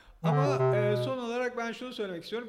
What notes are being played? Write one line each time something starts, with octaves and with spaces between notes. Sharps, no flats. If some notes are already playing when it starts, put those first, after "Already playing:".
E3
D3
C3
C3
B2